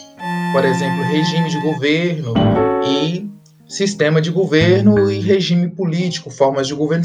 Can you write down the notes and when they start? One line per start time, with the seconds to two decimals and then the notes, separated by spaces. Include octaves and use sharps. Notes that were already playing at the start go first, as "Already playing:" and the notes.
0.19 F3 A5
2.35 G#1 A2 E3 G3 D4 F#7
2.55 C#4 F#4 A4
4.61 A2
4.96 G#2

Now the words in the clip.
por exemplo, regime de governo e sistema de governo e regime político, formas de governo.